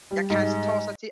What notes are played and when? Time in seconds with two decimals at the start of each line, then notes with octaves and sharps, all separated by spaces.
0.11 G3
0.30 G#2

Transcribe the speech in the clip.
ja, kanske tar sig till